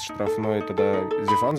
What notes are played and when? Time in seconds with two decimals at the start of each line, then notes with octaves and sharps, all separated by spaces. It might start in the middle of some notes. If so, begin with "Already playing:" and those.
Already playing: A5
0.09 D#4
0.26 A4
0.43 A4
0.60 D#4
0.78 A4
0.93 D#4
1.11 A4
1.27 D#4 B5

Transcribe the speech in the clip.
штрафной, тогда Зефан